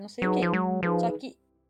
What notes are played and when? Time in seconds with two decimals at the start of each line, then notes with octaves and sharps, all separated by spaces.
0.22 F#3 D#4 G#4 B4
0.42 F3
0.53 F#3 G#3
0.83 F3 D#4 G#4 B4